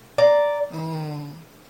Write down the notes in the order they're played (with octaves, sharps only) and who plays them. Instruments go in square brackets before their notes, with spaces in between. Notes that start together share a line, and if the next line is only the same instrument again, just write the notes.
[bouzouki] D5 A#5